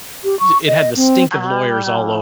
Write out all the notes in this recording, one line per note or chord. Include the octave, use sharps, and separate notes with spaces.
G4
C#6
D#5
C4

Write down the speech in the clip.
it had the stink of lawyers all Oh.